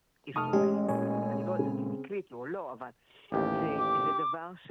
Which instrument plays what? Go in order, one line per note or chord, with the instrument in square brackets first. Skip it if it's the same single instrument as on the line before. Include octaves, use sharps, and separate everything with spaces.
[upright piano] F1 A5 C#6 [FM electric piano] D#6 F6
[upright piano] A1 C#4 [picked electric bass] G#3 [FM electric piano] G4
[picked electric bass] A#2 G#3 [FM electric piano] C#5 G#5
[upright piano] C#3 C4
[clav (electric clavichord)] A1 D#2 [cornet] G4
[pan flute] D6